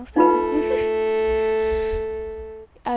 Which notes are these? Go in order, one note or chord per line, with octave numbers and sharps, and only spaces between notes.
A3 D#4 F4 B4